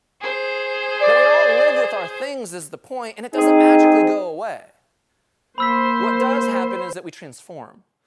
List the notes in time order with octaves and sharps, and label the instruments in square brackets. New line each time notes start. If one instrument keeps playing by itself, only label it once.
[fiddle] G#4 C5
[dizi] D5
[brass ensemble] C4 D#4 [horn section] G#4
[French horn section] A#3 [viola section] C5 [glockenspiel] B5 E6 B6